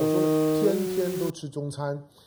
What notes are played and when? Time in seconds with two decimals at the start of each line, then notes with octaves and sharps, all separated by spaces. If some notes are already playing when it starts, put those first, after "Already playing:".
Already playing: D#3
0.65 E3
0.72 F#3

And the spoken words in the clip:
我说了，天天都吃中餐。